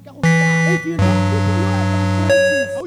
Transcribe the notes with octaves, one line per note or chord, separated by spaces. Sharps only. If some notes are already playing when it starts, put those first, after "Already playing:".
E3 B6
G2 F#3
C#5